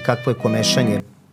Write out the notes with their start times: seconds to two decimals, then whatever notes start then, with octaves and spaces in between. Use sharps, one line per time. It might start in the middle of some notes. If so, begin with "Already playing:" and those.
Already playing: D5
0.39 E3 G3 B3 D#5